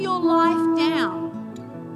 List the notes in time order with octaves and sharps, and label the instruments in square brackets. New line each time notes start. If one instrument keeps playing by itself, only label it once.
[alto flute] E4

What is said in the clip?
your life down